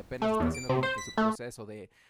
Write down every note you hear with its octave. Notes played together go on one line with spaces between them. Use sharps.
A3
E2
D7
C3
C5
B6
A3